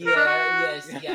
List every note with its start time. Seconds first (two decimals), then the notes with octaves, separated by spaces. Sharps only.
0.06 A#4
0.16 D4
0.26 F#4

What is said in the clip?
yeah, yes, yeah.